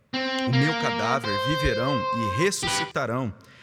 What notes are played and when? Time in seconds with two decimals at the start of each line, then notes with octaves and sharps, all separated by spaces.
0.14 C4
0.53 A#3
1.25 C5
2.63 G4 B4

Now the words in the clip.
o meu cadáver viverão e ressuscitarão.